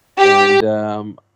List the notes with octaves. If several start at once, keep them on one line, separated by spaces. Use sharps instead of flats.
G4